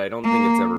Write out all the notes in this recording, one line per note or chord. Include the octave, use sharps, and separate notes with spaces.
A#3